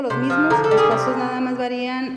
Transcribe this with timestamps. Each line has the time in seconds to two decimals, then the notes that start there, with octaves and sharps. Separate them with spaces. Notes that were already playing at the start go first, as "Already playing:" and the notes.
0.10 C3
0.30 F3
0.50 D3 A#4
0.64 A4
0.71 G3
0.78 G#4
0.91 C3